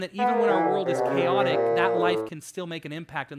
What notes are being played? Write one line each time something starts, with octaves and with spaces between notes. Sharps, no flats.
B3
A#3
E3
D3
C3
B2
C#3
C3
C3
C3
A#2
A2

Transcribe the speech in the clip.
that even when our world is chaotic, that life can still make an impact in